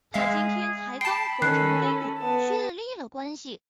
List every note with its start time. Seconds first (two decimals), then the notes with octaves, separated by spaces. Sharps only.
0.14 G#3 G#4 E5 F5
1.01 G5 A5 B5 C7
1.42 D#3 C#4 A4 F#6 C7
2.19 B3 A5